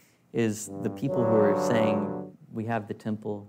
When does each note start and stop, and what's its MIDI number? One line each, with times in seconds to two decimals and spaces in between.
0.66 0.97 43
1.07 2.27 43
1.07 2.27 50
1.07 2.27 54
1.07 1.97 73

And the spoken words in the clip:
is the people who are saying, "We have the temple.